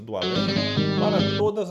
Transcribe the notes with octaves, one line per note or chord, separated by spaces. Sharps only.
F#3
G#1 G3
G3
G#1 G#3
D#3 G3
G#2 F#3
G#1 G3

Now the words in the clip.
do além para todas